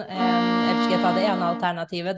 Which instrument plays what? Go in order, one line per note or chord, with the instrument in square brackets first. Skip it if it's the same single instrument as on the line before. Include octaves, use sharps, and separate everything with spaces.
[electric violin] A#3 D4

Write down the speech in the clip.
Eller skal jeg ta det ene alternativet?